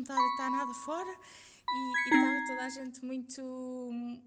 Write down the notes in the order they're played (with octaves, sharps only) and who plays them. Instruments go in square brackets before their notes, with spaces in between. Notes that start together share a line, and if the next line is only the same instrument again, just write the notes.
[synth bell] B5 C#6
B5
G#6 B6 C#7
[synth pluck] C4 D#4 [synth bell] A#5 G#6 C7